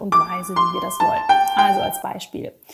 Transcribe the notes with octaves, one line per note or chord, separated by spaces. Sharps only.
D6
C6
A5
G5
G5